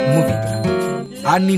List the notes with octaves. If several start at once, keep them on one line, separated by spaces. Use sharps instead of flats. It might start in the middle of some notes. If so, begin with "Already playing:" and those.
Already playing: A3 C4
A2
F#3 A#3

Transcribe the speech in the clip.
Movida. Anni